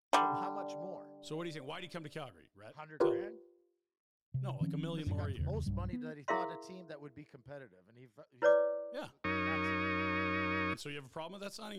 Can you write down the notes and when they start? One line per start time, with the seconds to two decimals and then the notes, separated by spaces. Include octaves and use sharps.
0.13 D3 G3
3.00 F4 G4 A#4 B4 C#5
4.34 C3
4.61 D#3 F3 C4 C#4
5.06 F#2 A2
5.37 D#1 E2 C#3
5.66 B1 G2 G3
5.93 B3
6.28 E4 G#4 A#4 E5 F5 C6
8.42 E4 B4 C#5 D5 D6
9.24 F#2 D#4 A#4 C#5 C#6 D#6